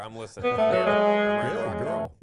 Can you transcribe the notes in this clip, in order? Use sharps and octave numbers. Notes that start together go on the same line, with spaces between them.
B3
A3
F#3
G#3
F#3
G#3
A3